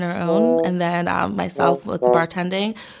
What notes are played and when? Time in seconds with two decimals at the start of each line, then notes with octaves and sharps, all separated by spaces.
0.26 E3
1.58 C#3
2.02 B2